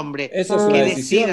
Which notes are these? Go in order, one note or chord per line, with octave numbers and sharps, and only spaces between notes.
G#3